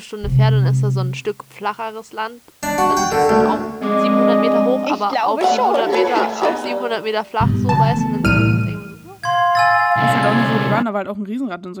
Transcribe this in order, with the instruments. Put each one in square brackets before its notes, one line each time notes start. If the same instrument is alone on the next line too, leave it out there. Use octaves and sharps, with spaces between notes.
[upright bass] C3 G#3
[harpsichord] D4
F#4
G5
D3
D2
[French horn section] F2 D4 D#5 [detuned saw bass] G#3 [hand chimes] C4 D6
[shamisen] C#5 E5 F#5
F3 A4
A4 B4 C#5
A3 C5 G#5
B3 D#4 G#4
G3
[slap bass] G#2 B2 G3
[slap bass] C#3 F#3 [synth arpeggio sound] A5
[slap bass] E3 A3 B3
[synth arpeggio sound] C2 F6 D#7 [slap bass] A2 E3 G3
[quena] F5 [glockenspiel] C6 G#6
[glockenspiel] G#5 E6 A6
[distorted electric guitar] C2 D3
[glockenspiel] G#6